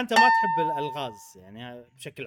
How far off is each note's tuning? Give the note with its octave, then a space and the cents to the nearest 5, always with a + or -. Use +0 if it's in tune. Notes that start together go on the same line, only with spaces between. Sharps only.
A5 +45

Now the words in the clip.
أنت ما تحب الألغاز يعني بشكل